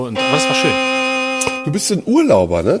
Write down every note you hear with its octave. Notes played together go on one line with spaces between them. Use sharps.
C4 D#6